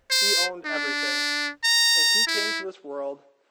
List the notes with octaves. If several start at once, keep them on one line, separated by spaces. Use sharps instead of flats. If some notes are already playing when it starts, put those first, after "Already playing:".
C5
D4
A#5
E4